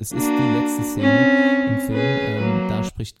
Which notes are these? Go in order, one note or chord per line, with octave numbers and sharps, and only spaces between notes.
A#3 D4 F#4
C4 C#4
C#4 G#4 B4
F#3 A#3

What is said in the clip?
es ist die letzte Szene im Film. Ähm, da spricht